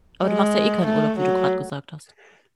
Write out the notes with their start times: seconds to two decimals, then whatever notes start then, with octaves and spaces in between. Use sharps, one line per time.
0.24 G#3
0.87 A3
1.19 F#3